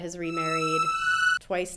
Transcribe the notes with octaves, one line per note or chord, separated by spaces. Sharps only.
E6
F#6